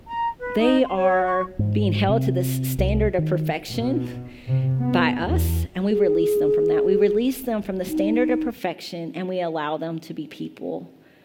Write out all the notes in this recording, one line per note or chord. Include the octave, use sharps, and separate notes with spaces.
A#5
B4
D#4
C6
C#5
C#6
G#2
C3
C2
D#3
B2
C3
B3
E2
G#4
D#4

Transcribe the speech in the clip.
they are being held to this standard of perfection by us, and we release them from that. We release them from the standard of perfection and we allow them to be people.